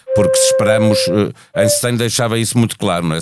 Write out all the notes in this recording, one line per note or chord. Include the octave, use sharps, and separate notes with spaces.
C5
D5